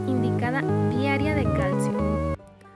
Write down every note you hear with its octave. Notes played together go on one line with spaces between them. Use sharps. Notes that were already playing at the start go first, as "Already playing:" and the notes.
Already playing: G#2 F#4
D#3
D#3
F#4
G#2 G#4
G#2
D#2
C#3 D#5
C#5
G#3 B4
B4
D#2 C#5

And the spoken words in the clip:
indicada diaria de calcio?